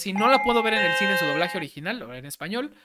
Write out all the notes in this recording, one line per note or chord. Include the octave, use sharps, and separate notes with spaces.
G#5 C7
C5 A#6 F7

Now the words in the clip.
si no la puedo ver en el cine en su doblaje original o en español,